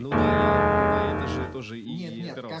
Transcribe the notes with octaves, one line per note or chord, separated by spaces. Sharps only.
F1 D#2 G#3